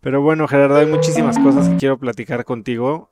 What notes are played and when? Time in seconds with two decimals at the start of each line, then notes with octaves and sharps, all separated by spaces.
0.76 A#4
0.92 D#3
1.16 A#3
1.36 C#4
1.57 F3